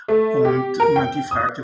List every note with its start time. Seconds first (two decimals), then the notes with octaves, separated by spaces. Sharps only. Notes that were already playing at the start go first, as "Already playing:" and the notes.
0.08 A3
0.45 G4
0.80 A#4
0.96 G5
1.31 D#6